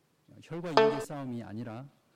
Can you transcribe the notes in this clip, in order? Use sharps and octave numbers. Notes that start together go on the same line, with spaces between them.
A3